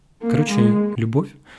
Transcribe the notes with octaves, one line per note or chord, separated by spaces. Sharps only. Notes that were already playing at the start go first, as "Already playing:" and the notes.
A#3
G#3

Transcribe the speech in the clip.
короче, любовь